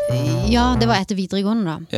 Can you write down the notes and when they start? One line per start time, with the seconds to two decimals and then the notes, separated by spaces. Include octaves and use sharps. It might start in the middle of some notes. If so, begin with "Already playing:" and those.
Already playing: D5
0.10 B2
0.27 B2
0.43 C2
0.59 C2
0.75 B2